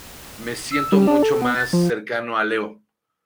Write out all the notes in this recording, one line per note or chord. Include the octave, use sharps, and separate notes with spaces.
E6
G3
D4
A4
B3
A6
F3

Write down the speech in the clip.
me siento mucho más cercano a Leo.